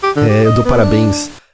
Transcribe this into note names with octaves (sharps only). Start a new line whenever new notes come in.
G4
D3
G4
D#5
B3
D4